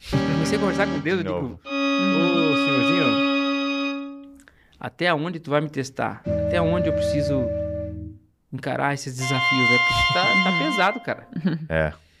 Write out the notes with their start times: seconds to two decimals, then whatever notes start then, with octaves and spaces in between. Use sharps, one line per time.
0.12 D#2 G3 C#4
1.68 C#4 D#6
6.26 E2 G#2 D5
9.26 F5 C6